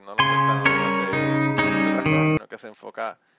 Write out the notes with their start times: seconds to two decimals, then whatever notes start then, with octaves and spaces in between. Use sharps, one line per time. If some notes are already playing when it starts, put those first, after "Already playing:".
0.19 C#3 G#5 C6
0.65 G3 C#4 A#4 C#5
1.13 C#3 D#4
1.58 G3 C#4 D#4
2.06 D#3